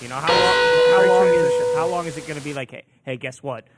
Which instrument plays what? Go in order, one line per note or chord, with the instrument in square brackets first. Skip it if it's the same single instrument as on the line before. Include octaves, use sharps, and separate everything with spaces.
[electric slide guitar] B4 A#5